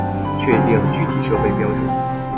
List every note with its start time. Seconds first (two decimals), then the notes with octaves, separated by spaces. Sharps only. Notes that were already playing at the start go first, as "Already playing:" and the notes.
Already playing: D#3 F#3 C4 D#4
0.51 C#3 F#3 C4 F4 G#4
1.34 A#2 F3 C4 F4 G#4